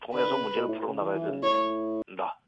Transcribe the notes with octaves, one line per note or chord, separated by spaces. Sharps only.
D3 B4
C#3
B2
A2
A2
C#3
E3
E3
C#3
A2 C#5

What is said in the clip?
통해서 문제를 풀어나가야 된다.